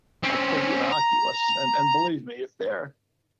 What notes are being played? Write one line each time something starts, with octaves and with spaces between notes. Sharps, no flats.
C4 C#4
A#5